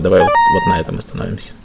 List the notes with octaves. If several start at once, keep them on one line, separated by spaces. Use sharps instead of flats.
G#5
D5
A#5